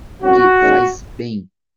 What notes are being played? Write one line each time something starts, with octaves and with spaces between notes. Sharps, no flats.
C2 C3 F#3 C#4 F#4
D#2 D#3 G#3 C#4